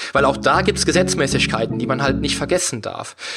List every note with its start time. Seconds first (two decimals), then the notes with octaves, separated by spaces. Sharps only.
0.17 C#2 B2 G#3 C#4 E4
0.54 D2 C#3 F#3
0.93 C#3 F#3 C#4 F#4
1.31 C#2 C#3 E3 G#3 C#4
1.69 B2 A3 E4 A4
2.07 B1 A2 F#3 A3 C#4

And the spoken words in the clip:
Weil auch da gibt's Gesetzmäßigkeiten, die man halt nicht vergessen darf.